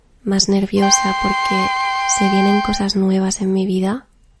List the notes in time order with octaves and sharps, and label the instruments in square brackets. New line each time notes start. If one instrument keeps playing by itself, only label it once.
[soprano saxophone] G5 [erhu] C6